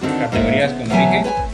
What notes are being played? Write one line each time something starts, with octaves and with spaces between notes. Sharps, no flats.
D3 D#3 C4 F#4
G#2 A#3 F4 E5
B3
B2 E3 F#3 A3 G#5
B4 C#5 G5 G#5